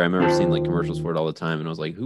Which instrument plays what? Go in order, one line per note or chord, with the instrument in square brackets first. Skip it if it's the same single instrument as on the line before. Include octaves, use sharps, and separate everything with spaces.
[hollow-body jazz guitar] D#2 C4 F4 C5 A5